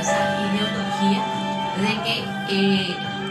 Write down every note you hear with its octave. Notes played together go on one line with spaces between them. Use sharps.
D5 E5 G#5